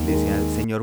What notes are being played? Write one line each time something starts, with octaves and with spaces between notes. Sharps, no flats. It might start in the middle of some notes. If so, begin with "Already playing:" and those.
Already playing: D#2
D#3 G#3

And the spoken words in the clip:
le decía, señor